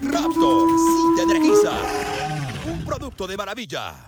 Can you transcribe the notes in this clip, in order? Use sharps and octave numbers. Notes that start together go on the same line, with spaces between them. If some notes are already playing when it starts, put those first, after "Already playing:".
C#4
D4
E4
E4
D#4
G#4